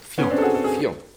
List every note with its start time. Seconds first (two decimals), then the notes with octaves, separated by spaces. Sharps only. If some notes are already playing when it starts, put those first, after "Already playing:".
0.18 B3 C#4
0.30 C4 D4
0.38 A4
0.42 F#4 G#4
0.54 A4
0.64 G#4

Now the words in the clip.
Vier. Vier.